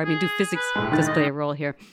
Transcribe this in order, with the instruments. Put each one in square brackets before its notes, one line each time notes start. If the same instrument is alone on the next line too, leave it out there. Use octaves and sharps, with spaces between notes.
[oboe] G#4
B4
[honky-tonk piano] A2 G#3
D#3 A6
[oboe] D#5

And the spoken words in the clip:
I mean, do physics does play a role here?